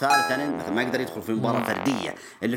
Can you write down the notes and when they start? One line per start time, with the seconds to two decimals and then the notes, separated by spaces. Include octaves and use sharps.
0.10 E2 G#5 E6 G#6
1.54 F#1